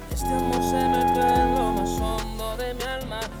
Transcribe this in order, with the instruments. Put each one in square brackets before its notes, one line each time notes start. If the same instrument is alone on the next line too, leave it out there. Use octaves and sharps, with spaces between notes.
[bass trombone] F2 [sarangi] G#5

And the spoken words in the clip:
Este amor se metió en lo más hondo de mi alma.